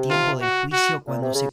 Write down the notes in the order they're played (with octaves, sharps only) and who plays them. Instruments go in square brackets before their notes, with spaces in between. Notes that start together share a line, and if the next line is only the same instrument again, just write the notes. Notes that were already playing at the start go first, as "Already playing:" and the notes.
Already playing: [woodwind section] C3
[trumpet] F4
F#4
F#4
[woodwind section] A#2
C3
C#3